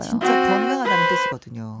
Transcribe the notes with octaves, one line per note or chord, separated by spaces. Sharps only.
C4 F#4
B4 C5